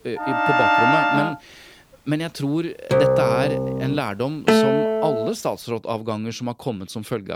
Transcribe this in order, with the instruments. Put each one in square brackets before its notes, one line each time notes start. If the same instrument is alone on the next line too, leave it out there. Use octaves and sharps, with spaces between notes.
[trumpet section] D4 D#4 F5 A5
[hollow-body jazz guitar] C2
A3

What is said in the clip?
ø, på bakrommet. Men, men jeg tror dette er en lærdom som alle statsrådavganger som har kommet som følge